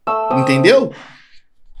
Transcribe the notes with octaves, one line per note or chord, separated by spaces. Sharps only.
A3 E6
C4 D#6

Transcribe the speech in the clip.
Entendeu?